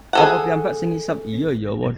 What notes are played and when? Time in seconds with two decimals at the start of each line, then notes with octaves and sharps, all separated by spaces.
0.13 G#4 A4 F#5